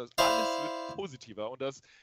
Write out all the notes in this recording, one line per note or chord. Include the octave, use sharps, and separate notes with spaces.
E4 C5 D5 F5